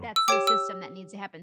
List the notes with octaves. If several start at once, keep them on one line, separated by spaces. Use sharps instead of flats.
E6
G4 C#5 G5 D6
E6